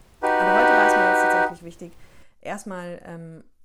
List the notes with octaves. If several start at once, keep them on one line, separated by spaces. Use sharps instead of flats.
D#4 F#4 G4 B4